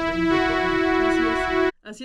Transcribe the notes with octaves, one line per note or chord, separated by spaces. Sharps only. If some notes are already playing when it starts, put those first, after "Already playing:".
Already playing: E4
F#4